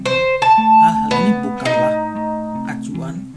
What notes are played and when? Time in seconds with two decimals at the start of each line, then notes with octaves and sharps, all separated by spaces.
0.06 C5
0.42 A5
1.11 B3
1.65 D#4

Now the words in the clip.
hal-hal ini bukanlah acuan